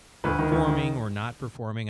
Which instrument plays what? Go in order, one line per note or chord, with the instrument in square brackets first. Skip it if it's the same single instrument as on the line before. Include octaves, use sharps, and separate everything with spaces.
[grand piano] D2 B4
D#3
D2
D#3